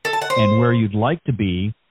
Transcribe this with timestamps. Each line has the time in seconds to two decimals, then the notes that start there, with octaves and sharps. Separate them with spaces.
0.05 A4
0.13 A5
0.22 F#5
0.30 C5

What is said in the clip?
and where you'd like to be,